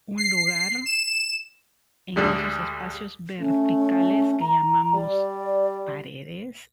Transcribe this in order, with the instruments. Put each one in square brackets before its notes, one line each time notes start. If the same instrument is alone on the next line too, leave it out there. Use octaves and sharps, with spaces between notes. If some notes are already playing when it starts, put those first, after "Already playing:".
[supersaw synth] C7
E7
[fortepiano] D2 D3 G3 G#3
[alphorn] A3 [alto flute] C#4
[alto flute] A#5
[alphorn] G3 [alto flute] D5